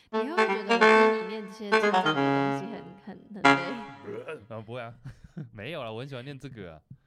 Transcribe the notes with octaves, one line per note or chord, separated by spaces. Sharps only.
A3
A3
G3
A#3
A3
A3
G#3
F#3
D#3
C#3
C#3